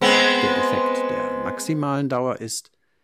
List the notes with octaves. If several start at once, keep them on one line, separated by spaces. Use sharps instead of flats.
G#3 B3 C4